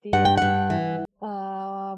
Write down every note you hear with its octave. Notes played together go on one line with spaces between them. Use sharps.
G2 F#5
G5
G2 F#5
E3